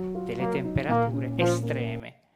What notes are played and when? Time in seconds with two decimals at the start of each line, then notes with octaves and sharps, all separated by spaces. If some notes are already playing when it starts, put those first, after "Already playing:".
Already playing: F#3 F#4
0.15 F4
0.40 F#3 A#3
0.64 D#4
0.89 A#2 A#3
1.13 C#4
1.38 A#2 F3
1.62 A#3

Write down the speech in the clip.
delle temperature estreme